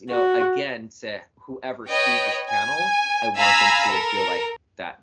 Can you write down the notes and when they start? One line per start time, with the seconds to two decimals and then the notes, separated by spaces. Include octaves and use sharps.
0.10 F#4
1.88 B4 C#5 D#5 G5
2.48 G#5
3.35 F5 G#5 A#5 B5 E6
3.89 A4 A#4